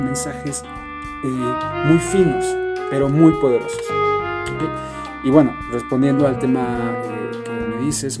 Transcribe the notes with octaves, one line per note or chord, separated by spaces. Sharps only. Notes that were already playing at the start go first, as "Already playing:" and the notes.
Already playing: B3
B3
D4
D#4
F4
F#4
G#4
G#4
A#4
G#4
F4
D#4
D4
B3
A#3
B3
A#3
A#3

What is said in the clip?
mensajes eh, muy finos, pero muy poderosos. Y bueno, respondiendo al tema eh, que me dices,